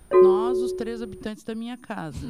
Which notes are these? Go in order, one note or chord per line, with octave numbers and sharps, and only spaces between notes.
F#4 A4 C#5